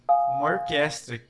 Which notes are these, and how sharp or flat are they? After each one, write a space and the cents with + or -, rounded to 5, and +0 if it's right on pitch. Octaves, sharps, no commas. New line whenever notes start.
F5 +0 G#5 +0 D#6 +0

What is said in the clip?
uma orquestra.